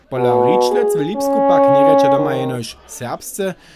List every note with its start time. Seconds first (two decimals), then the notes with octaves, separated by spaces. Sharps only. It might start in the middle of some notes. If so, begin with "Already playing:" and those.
0.16 B2
0.71 G#4
1.16 C#4
2.18 D#3